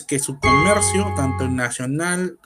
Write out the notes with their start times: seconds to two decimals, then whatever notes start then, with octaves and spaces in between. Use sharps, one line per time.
0.43 F#2 G#4 C#6 C7 G7